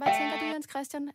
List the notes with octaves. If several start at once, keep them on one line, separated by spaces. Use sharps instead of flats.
A3 E5 G5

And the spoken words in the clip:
Hvad tænker du, Jens Christian?